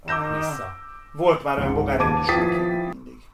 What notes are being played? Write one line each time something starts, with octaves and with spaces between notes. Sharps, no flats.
D6 E6 G6 A#6 E7
C#2 G#2
D#2 B4 A5 D6 G#6 D#7
F3 E4 G5 D#6 A6 B6